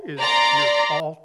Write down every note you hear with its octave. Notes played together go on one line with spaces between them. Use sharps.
D5 A#5 C6